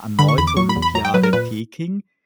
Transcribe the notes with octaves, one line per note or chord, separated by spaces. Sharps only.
D3 B5
C#6
E2 B5
D6
F#3 C#6
B5
E2
B5
F#3 A#5
G5
F#3 B4
A#4
A#2 B4